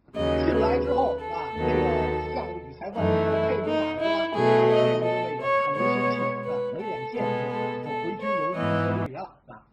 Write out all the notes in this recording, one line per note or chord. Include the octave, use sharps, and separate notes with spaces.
D#2 C#3 F#3 D#5
B4
B4
A4
D#2 D#3 F#3 B3
F#2 E3 A3 D#4
E4
D#4
E4
B2 F#3 A3 G#4
D#5
A4
C#5
B2 G#3 B3 C#5
B4
A4
B2 G#3 B3 A4
A4
A4
C#5
G#2 E3 B3 D#5